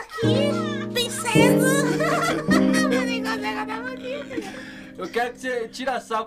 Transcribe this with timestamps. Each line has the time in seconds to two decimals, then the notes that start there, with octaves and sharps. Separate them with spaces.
0.22 A#2 G#3 D#4
1.35 D#3 G3 D4 G#4 C5
2.48 G3 C4 D#4